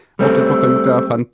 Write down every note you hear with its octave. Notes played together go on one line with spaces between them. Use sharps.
G3 A3 C4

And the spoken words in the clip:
Auf der Pokljuka fand